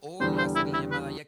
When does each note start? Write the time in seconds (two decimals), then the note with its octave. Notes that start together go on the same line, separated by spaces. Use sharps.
0.20 E2 D3 G3 C5
0.38 C5
0.56 E4
0.73 E4
0.91 B4